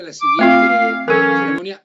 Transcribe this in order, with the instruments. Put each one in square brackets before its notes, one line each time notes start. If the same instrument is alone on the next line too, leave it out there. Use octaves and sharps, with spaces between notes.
[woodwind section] D6
[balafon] A3 C4 F4 [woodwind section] F5
[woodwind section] E3 F#3 C#4 [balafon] A4 A#4